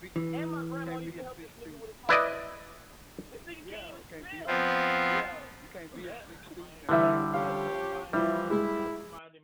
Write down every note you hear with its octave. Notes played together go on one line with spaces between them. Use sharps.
E3
E4 B4 D5 D#5
F3 B3 C4 F4
D3 E3 G3 E5
F3 C#4 G4 F5
E3 F3 G3 E4
G#3 E4